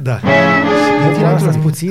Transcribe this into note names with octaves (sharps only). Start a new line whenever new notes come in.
A2 C#3 F3 C#4 E5
D4 G#4
D#3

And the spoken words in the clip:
Da. Și din Opa, filantropic. stați puțin.